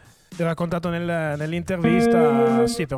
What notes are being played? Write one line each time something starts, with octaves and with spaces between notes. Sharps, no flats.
A#3